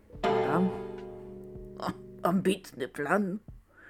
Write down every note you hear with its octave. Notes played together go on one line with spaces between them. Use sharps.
B2 G3 G#4 A4 D#5 F5